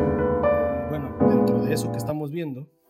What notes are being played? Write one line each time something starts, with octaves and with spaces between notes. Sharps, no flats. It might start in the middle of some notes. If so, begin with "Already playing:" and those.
Already playing: F1 D#2 D3 G#3 B3 B4 D5
B4
D5
A#1 A#2 G#3 B3